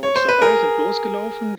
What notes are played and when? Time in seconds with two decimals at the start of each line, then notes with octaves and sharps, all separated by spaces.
0.03 C#5
0.16 C5
0.29 B4
0.42 G#4 A#4